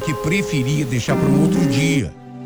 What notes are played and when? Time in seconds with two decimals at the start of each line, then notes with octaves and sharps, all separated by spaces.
0.01 G#4 C5
1.08 F3 G3 C4 D#4 G4
1.55 C4 C#4 G#4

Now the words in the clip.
que preferia deixar para um outro dia,